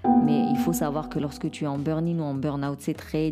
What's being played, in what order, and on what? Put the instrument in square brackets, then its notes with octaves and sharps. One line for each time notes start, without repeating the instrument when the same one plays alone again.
[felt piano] A#3 B3 G5